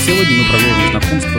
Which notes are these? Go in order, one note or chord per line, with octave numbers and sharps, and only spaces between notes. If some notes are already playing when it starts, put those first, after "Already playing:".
E4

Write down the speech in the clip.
Сегодня мы продолжим знакомство